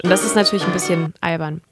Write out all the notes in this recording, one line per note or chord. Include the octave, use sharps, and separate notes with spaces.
B3 D4 D#4 G4 A#4
F#3 A3 C#4 G#4 A#4
D#5
G2 A#2 D3 E3 B3 D4
G3 F#4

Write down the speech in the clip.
Und das ist natürlich ein bisschen albern.